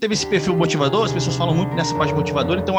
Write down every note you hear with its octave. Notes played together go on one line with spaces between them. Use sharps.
D2
G4
D#3
F4 G4
D#3
C3 G#4
D2
D2
D2
D3 A#4
F1
F1
F1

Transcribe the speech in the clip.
teve esse perfil motivador, as pessoas falam muito nessa parte motivadora, então